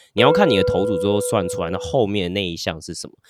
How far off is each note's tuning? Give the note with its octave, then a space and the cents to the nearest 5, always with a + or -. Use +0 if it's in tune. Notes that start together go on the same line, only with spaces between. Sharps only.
B4 +5